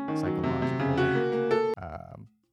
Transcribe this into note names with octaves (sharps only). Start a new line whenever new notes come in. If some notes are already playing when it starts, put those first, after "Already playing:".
Already playing: C#4
D#3
F#3
C3
C3
C#3
F#4
A#3
A#3
A4